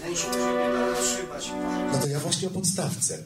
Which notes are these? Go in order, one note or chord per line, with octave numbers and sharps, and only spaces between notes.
B3 F#4 B4 D5
F#3 B3 D4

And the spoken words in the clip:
Mieć żeby to utrzymać. No to ja właśnie o podstawce.